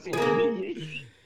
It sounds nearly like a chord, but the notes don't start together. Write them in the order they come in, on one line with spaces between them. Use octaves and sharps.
G#4 A#3 A#4